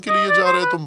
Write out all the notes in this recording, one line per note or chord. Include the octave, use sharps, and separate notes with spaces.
D#5
D5
C5
B4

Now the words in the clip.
کے لیے جا رہے تم